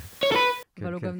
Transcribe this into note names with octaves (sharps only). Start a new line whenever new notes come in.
C#5
A4
B4